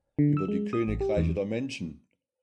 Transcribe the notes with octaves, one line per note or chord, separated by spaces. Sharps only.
D3
E6
G#3
D#6
A1
G4
E2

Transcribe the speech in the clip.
über die Königreiche der Menschen